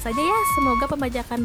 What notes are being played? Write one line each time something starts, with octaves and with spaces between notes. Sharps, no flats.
C#6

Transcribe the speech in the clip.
saja ya semoga pembajakan